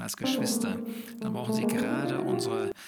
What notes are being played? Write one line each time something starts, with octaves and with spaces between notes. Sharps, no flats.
C4 D4
A3 B3
G#3 A#3
A3
G#3
A3
G#3 A#3
B3 C#4
D4 E4
D#4 F4
E4 F#4
F4 G4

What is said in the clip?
als Geschwister, dann brauchen sie gerade unsere,